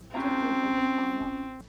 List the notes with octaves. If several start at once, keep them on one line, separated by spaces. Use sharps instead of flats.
C4 C#4 F4 A#5